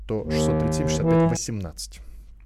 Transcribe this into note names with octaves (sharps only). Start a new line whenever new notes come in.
D#2
E3